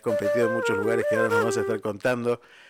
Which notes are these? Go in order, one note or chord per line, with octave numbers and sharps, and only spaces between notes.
D5
D5
C5
A#4
G4
D5
C5
A#4
G4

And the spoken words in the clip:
competido en muchos lugares que ahora nos vas a estar contando.